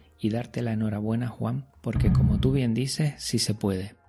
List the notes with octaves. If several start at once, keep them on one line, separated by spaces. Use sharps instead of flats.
D3
C#3
F#3
C3
G3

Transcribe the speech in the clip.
y darte la enhorabuena Juan, porque como tú bien dices, sí se puede.